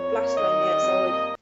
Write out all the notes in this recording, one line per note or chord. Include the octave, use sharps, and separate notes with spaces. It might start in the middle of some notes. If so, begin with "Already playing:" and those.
Already playing: F2 C#5
A#3
D#3 D#5
G3
F2
A#3